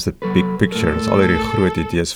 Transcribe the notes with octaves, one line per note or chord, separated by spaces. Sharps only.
F#3 A4 B4
A2 A4 A#4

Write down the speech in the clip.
is The Big Picture. Dit is al hierdie groot idees